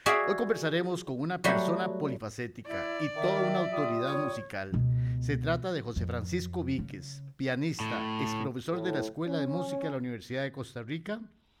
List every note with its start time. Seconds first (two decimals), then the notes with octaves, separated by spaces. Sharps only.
0.06 F#4 G#4 D5 E5 F5
1.44 F#3 G3 A3 F#4 G4
2.66 E4 D5
3.15 D#3 E5
3.71 G3 F4 D#6
4.05 C#5
4.72 C#2 B2
5.96 F2
6.79 C#3
7.80 A2
8.71 A2
9.26 C#4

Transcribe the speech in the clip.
Hoy conversaremos con una persona polifacética y toda una autoridad musical. Se trata de José Francisco Víquez, pianista, ex profesor de la Escuela de Música de la Universidad de Costa Rica